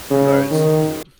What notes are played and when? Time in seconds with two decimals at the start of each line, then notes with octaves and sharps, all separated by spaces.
0.10 C#3
0.51 D#3